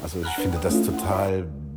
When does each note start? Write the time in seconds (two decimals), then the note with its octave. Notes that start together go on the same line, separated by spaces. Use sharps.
0.23 F#5 G#5 A#5 B5 F6 F#6
0.38 D4 B4
0.53 G5 D#6
0.70 A3 C#4 E4 F4
0.93 F#5 C6
1.11 C#5 E5 B5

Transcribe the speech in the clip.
Also ich finde das total